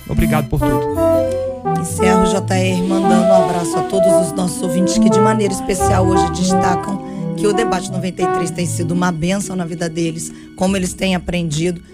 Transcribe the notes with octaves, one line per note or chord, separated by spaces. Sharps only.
A3
B2
B2
D4 A4
D4
B3 E4
C5
F#4
B3
E3 G4
E3
A3 A4
E3
A2
C4
A4
E4
A3 G4
E5
F#4 A4
E4
B3 F#4
E5
E4 G4
D4
B3
C5
E4
A3
B2 A4
B2
C4
F#3
A2 G4
E4
C4 G4
F#3
A2 G4
E4
C4
G3
E3
E4
B3 F#4
G3
C3
C3
G3 F#4
E3
A2
C4
D4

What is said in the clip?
Obrigado por tudo. Encerro o JR mandando um abraço a todos os nossos ouvintes que de maneira especial hoje destacam que o debate 93 tem sido uma benção na vida deles, como eles têm aprendido,